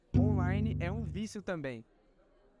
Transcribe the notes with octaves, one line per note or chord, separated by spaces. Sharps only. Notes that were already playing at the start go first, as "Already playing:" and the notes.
D2 G2 B3